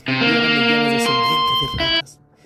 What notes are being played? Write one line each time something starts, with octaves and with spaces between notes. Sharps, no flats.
C3
A#3
C6
E4